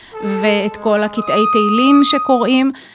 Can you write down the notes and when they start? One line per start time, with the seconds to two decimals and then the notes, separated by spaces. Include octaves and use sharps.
0.14 A4
0.71 G#3
1.17 D#6